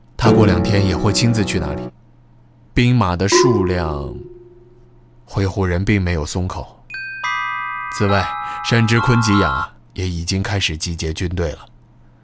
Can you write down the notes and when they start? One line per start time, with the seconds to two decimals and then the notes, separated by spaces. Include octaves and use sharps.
0.25 B1 E3 A3 F4 A4
3.32 F4 F#4
6.90 G6 D#7
7.24 B5 D6 D#6 G6 B6 C7
8.09 G#5 E6
8.96 A5 C6 C#6 F6
9.31 C6 C#6 E6 F6